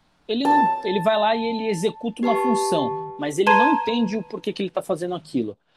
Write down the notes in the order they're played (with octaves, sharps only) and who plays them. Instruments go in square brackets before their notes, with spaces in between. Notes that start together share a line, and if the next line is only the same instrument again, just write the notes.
[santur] A5
[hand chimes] G4 B4 A5 C#6
[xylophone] B4 A5 A#5 C6 G#6 D#7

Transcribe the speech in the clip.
ele não, ele vai lá e ele executa uma função, mas ele não entende o porquê que ele está fazendo aquilo.